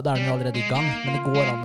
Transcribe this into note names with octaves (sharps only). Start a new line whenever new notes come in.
G3 C#4
G#3
A#3 D#4
F4
G#3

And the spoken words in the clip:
da er de jo allerede i gang. Men det går an